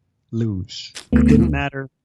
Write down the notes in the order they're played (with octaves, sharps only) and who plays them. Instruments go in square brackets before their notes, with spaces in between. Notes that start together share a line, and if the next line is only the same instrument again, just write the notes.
[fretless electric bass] D2 [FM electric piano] A3 B3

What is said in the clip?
lose. Didn't matter.